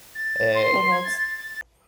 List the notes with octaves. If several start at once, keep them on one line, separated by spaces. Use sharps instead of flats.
A6
C6
G#6
A6
A6